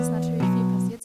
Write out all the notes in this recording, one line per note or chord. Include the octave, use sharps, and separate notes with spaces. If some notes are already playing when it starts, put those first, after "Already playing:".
Already playing: E2 B3
B2 F#3